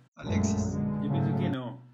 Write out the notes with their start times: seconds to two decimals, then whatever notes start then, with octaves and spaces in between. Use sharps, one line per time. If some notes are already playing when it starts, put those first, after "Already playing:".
0.24 A#1 F#2 G#3 A3
0.68 B2 D3 G#3
1.07 G#2 C#3 F#3 A3